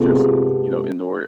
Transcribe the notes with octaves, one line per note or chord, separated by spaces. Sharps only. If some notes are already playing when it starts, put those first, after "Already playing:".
Already playing: C3 G#3 B3 F4 A4